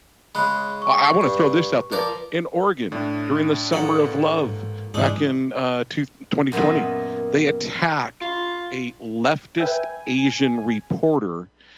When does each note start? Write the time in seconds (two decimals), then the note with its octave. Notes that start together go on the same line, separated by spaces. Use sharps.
0.35 C#3 G#3 B5 F#6
0.82 C#6
1.21 G2
1.92 F3 A#4 B4 D5
2.92 A2 D4
3.72 A1 A#3 F#5
4.45 G#2
4.94 G#2 E3 G#3 D4
6.52 F#2 A#2 B3 E4 D#5
8.21 F4
9.58 B4 E5 G5 G#5